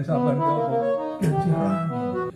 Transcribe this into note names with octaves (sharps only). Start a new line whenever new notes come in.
B3
E4
A#3
A#3
C#5
D#4
F2
G4
E3
E5
B3
F#4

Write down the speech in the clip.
sampean ki apa? Ganjaran.